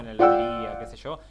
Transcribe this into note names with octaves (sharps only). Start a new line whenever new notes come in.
F4 D5 F#5 G5 E6